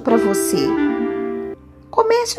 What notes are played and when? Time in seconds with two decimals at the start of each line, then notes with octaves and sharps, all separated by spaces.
0.09 E4 G4
0.54 G4 A4
0.66 E4
0.69 G4
0.77 D4
0.85 A#3 G4
1.00 A#3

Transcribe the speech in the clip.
para você. Comece